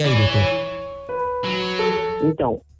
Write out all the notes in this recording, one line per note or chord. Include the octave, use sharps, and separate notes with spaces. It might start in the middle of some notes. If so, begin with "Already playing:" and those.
E3 D5
C#5
C#5
C#5
B4
F#3
A4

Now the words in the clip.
aí, doutor? Então,